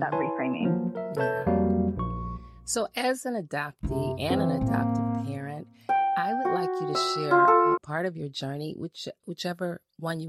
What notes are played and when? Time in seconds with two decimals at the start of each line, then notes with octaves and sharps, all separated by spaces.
0.12 E4 B4 C#5 G#5 A5 C6
0.61 F3 F#3 A#3
0.95 A#4 E5
1.17 A4 B4 C#5 E5 A5 G6
1.46 F2 F#3 G3 A#3 F#4 F5
1.97 A#1 C#6
3.83 F#2 C3 E4
4.30 E3 C4
4.61 A2 A#3
5.89 G5
6.45 F#4
6.95 E5
7.31 F4
7.48 A4